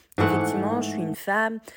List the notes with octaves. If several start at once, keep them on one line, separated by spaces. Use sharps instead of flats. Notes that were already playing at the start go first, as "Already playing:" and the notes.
G#2 E3 A3 F#5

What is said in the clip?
qu'effectivement je suis une femme,